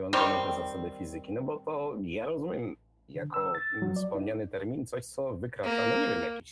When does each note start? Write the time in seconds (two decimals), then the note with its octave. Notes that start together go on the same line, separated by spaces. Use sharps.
0.13 D#3 G3 C4
3.15 D3
3.34 E6
3.55 A6
3.82 F#3
3.96 D5
4.15 D#4
5.64 A#3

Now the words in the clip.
o te nowe zasady fizyki. No bo to ja rozumiem jako wspomniany termin coś, co wykracza, no nie wiem, jakiś